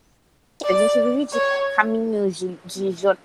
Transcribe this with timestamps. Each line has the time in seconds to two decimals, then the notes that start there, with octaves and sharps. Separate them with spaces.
0.64 D5
1.33 C#5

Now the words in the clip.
a gente vive de caminhos, de, de